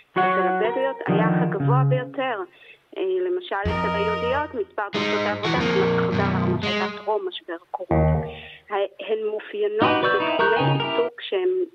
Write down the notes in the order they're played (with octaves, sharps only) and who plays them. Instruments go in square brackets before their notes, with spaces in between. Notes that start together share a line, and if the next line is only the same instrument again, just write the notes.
[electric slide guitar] F#3 F#4 C#5 F#5
A#4
D3 D#3 F3
C#3
[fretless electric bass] F2 [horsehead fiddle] A#4 D#5
[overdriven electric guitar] G#3 D#4
E3 F#4
F2 A#3
F#2 B2
G#3
[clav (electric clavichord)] D#2
[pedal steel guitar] D#4 F#4 G4 B4
B4 D5 C#6 E6 G6
D#4 E4
A#4 A#5 C#6 F#6 G6
C#3 D#4 G5 G#5
E4 G4 A#4